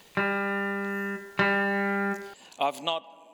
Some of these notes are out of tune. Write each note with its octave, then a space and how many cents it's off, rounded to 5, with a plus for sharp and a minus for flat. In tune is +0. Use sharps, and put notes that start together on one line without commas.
G3 +25
G3 +25